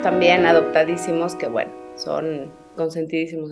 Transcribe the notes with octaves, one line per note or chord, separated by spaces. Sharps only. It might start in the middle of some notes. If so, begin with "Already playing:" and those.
Already playing: B3 D4 D#4
D#4 F#4
D#4 F#4
F4 G#4
B4 D#5
D#4 F#4